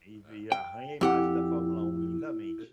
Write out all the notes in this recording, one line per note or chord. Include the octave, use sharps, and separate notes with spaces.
G5
F2 E4 G4 F#5